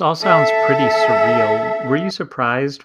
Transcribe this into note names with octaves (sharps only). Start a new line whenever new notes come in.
A4 E5